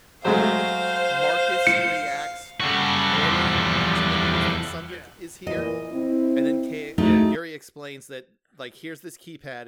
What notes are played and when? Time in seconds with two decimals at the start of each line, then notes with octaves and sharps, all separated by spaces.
0.25 F#3 G#3 A3 C5 F5
1.67 C#7
2.60 C#3 G3 F#4 A4 F#5
3.13 E2 F3
5.47 A#2 E3 D#5
5.93 C4 E4
6.98 G#3 A3 D#4 E4 F#4